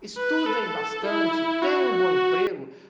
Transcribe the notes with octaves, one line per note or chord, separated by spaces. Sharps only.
B4
A4
E4
F#4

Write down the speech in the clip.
estudem bastante, tenham um bom emprego,